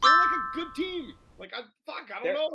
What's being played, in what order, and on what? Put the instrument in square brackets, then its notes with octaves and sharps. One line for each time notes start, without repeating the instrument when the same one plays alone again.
[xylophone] C6 D6 E6 G6 A6